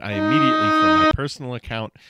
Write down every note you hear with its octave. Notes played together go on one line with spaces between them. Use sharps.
D#4